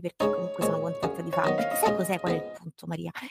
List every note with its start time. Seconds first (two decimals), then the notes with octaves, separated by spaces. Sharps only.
0.20 C#3 G#3 D#4 C#5
0.61 A#2 F3 G#3 C#5
1.03 F#2 C#3 F#3 C#4
1.33 C#5
1.44 D#3 F#3 B3 D#5
1.58 F5
1.71 D#5
1.85 B2 G#3 C#4 F4 G#4 D#5
2.27 C#3 F3 B3